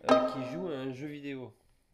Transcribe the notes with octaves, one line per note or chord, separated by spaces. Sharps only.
C4 D#5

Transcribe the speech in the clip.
euh, qui jouent à un jeu vidéo.